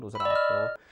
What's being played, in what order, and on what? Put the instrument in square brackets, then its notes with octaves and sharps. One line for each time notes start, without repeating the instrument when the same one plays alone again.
[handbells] B5
E6
D5
D#5
F6